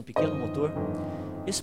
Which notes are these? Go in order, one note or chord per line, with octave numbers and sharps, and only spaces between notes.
G1 F2 D#3 C5 D#5
G1 F2 D#3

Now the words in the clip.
um pequeno motor. Esse